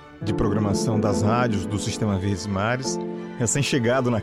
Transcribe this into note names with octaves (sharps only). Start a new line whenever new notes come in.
E3
D3 F3
E3 G#3
F3 A3
G#3 B3
B3
F3 A3
F3 A3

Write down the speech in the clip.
de programação das rádios do Sistema Verdes Mares. Recém-chegado na